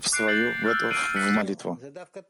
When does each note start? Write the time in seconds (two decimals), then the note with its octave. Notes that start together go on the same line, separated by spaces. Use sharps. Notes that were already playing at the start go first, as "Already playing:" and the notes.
0.12 D6 F#6 C7 D7
0.27 D6 F#6 G6 A6 C7 F#7
0.63 E6 F6 A6 C7
0.90 E6 G6 C7 D7 D#7 F#7
1.16 F#6 B6 C#7 F#7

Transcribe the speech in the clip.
в свою, в эту, в молитву.